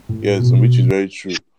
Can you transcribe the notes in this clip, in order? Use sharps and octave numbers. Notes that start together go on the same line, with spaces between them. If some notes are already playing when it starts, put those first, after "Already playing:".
A2
B2